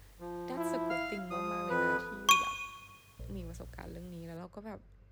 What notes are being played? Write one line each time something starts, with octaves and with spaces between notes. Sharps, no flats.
F3
E4
F5 F6
F3 D#6
F2 B4
C#6 D#7
A#1